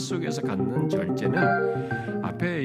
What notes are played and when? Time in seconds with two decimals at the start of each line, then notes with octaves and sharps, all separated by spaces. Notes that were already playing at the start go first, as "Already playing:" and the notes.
Already playing: C3
0.10 C3
0.27 A#3
0.43 C3
0.59 C3
0.76 D#3
0.93 G3
1.09 C3
1.25 C3
1.37 G5
1.42 G3 F5
1.58 A#3
1.75 C3
1.91 A#2 G5
2.08 G#3
2.24 A#2
2.40 A#2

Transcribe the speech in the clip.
속에서 갖는 절제는 앞에